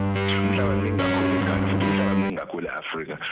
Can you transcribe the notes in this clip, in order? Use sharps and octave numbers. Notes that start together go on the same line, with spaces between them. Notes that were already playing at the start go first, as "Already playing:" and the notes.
Already playing: G2
G3
G2
C#4
G2
G3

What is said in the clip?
Umhlaba mningi kakhulu eGhana futhi umhlaba mningi kakhulu eAfrika.